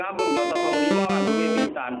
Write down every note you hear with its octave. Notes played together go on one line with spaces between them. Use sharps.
A4
F4
F4
D4
G3
G3
A3
C4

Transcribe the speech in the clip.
ngambung jotos wong lima ngambungnya pisan,